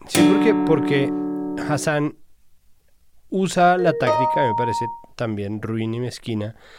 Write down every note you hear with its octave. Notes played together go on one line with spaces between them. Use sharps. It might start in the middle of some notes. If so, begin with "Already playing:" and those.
D3 F#3
A#4
D#5 A#5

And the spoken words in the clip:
Sí, porque, porque Hassan usa la táctica, me parece también ruin y mezquina,